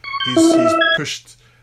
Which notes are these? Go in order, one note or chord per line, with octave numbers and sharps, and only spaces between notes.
C#6
G6
E4
E5
G#6